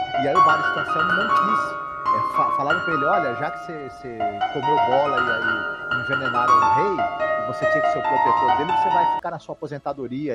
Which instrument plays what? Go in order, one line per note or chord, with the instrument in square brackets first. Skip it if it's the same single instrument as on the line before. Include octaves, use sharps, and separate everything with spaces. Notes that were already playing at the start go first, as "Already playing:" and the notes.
Already playing: [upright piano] F#5
F5
C#6
F6
F#6
F6
D#6
F6
F#6
F6
C#6
D#6
C#6
C6
C6
C#6
C#6
F6
D#6
F5
F5
F#5
A#5
F5
F#5
D#6
F6
F#6
F#6
F6
F6
F6
F6
D#6
C#6
A5
F5
D#5
D#5
F5
A5
A#5
C6
A#5
F#5
A5
A5
A#5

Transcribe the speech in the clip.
E aí o Bar Stanselmi não quis. É, fa falaram para ele: olha, já que você comeu bola e aí envenenaram o rei, e você tinha que ser o protetor dele, você vai ficar na sua aposentadoria